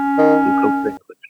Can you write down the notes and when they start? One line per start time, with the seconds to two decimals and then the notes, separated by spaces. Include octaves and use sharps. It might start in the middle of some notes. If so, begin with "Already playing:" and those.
Already playing: C#4
0.18 D#3